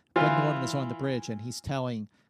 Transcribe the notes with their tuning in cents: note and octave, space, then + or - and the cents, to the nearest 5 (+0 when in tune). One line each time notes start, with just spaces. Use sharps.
E3 +0 F4 +0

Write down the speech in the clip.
when norman is on the bridge and he's telling